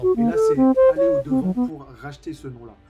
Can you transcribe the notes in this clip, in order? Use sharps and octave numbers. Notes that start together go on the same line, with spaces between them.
F#4
A#3
A4
C4
C5
C#5
C4
F#3
B3